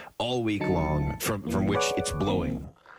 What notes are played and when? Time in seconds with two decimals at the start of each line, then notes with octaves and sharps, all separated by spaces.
0.60 D3 F#3 D#4 A5 A6 C#7
1.47 A#2 E3 A#3
1.74 G#4 B4 C#5 D5 F#5 D6
2.27 D#3 A#3 C4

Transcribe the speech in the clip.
all week long from, from which it's blowing.